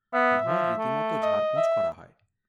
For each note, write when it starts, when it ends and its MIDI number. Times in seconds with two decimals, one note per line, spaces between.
0.14 0.36 59
0.14 0.83 76
0.45 0.72 53
0.78 1.40 57
1.23 1.69 75
1.57 1.88 76